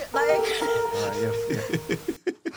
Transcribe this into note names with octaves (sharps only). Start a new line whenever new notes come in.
A#4
G4
A4
A#4
A#4
A#4